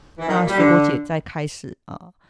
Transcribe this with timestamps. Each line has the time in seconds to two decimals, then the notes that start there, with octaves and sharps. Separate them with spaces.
0.18 E3
0.28 D#3
0.38 A#2
0.47 G3
0.57 D3